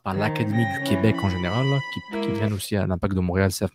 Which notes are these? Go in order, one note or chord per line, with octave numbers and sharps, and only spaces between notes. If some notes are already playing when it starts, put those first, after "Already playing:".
D#3 C5
C#3 G5 A#6
E3 F3 C#4
B5
B5
G#3 A#3 E4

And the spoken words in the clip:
par l'Académie du Québec en général, qui, qui viennent aussi à l'impact de Montréal, CF